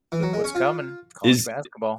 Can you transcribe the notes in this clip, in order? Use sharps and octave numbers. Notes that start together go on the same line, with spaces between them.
E3
F#3
G#3
C#4
F4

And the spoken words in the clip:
look what's coming, college Is- basketball.